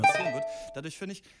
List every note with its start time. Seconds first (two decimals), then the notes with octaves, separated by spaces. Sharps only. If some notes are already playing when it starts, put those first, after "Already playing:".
0.04 G5
0.09 D5
0.15 D#5
0.20 A5
0.25 E5